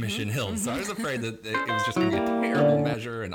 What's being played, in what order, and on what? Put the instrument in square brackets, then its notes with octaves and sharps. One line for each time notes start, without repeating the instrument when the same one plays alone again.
[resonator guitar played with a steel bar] C#4 A4 [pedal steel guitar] C5
[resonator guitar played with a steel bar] B4 F5 [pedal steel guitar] C5
[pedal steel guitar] F#3 [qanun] E4 A#5
[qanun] G3 [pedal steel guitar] A#3
[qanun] D3 C#4 [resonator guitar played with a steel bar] D5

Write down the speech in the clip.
Mission Hills. So I was afraid that it was just going to be a terrible measure and